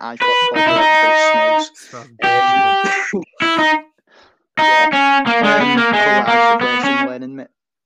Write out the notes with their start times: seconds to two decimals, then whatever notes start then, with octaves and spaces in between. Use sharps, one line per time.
0.22 B4
0.56 D#4
0.67 E4
0.76 D#4
2.24 G4
3.42 E4
3.58 D#4
4.59 D#4
4.93 C#4
5.26 A#3
5.43 G#3
5.60 B3
5.77 A#3
5.93 G#3
6.28 A#3
6.61 B3
6.84 C#4